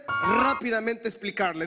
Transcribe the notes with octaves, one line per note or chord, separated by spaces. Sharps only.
C#6 F6
A#5 C#6
C6 D#6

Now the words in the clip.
rápidamente a explicarle.